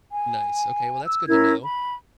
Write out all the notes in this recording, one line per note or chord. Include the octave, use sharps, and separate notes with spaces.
G#5
E6
C#4 E4 A#4 G#6
B5